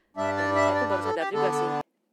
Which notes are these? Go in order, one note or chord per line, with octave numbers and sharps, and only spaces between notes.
G2 G3 D4 E5
D5
E5
D5
B4
A4
G4
D3 B3 D4 A4
A4